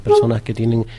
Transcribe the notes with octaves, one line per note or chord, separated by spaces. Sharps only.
G#4